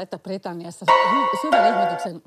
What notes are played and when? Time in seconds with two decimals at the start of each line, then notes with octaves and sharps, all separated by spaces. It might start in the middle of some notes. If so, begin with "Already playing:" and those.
0.88 C5 A#5 B5 C#6
1.52 B2 F5